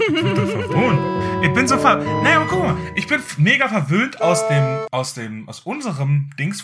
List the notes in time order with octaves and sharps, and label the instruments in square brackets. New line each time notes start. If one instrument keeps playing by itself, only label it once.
[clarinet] G3
[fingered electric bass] G1 C#3 [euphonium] F#3 [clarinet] E4
[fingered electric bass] F2 G#2 F3
[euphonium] D3 [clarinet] G#3
[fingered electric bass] A2 [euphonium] D#3 [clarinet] B5
[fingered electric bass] E2 C#3 E3 [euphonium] F#3
[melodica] A3 A4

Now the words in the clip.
Ich bin so verwohnt. Ich bin so ver. Naja, aber guck mal, ich bin mega verwöhnt aus dem, aus dem, aus unserem Dings,